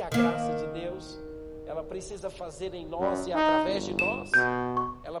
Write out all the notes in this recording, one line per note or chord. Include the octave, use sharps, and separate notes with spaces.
D#3 A#3
F#2
D#4
G1
E7
B2 G6
C#6